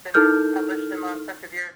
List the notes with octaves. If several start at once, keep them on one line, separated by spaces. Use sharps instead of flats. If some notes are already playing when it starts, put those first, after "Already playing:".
D#4 E4 A4 A#4 F6 G6